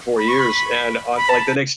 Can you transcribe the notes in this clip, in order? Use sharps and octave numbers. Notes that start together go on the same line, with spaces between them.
B5
C#6
B5
B5
A5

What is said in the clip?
four years, and on, like the next